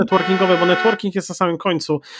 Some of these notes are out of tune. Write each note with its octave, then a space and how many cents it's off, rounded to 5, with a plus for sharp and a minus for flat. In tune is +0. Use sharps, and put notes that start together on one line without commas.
A3 +10 F#4 -30 F#5 +0